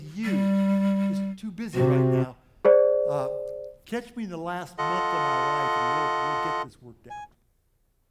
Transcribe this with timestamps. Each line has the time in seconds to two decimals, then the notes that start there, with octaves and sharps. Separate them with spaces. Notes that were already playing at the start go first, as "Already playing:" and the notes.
0.25 G3
1.74 C3 F#4
2.65 G#4 C5 D5
4.78 F4 A4 D#5 F#5
7.10 G#5